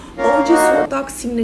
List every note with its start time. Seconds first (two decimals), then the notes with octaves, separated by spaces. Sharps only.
0.17 A#3 C#4 F4 A#4
0.46 A#3 D#4 F#4